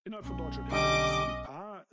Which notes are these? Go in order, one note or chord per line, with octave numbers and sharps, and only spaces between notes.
B1 C#4
D3 G3 D#5 D6